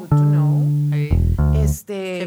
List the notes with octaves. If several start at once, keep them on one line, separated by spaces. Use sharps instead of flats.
D3
E1
D2